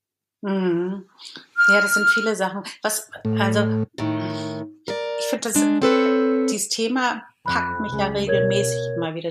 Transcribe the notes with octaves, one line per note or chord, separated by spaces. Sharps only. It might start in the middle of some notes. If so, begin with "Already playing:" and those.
F6
A2
A2 D#3
A#4 D5
G#3 D4
C4 A4 B4 C#5
F2 B5 F#6
C#2 G#3
B2 A#4 C#5 G#6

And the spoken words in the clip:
Mhm. Ja, das sind viele Sachen. Was, also, ich finde das, dieses Thema packt mich ja regelmäßig immer wieder.